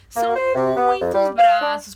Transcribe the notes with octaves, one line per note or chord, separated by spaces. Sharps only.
A#3
C5
C3
B3
F2
G3
F5
D4